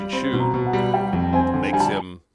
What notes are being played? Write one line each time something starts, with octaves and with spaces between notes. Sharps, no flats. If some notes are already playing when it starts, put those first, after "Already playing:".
Already playing: G3 F5 B5
C4 B5
B2
A#5
B2
F#5
G3
G3 G5
F2
C4 G#5
D3
G3 G#5
A5